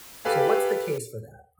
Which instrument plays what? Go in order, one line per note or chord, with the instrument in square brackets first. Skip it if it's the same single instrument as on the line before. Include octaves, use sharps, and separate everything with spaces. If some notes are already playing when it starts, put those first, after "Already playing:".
[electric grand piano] G4 A4 B4 F5 G#5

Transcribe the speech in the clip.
So, what's the case for that?